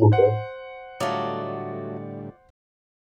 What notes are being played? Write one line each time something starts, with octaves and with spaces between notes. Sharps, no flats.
C5 F#5
A2 D3 F#3 G3 A3 F4 D5 D#5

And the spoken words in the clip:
mudando.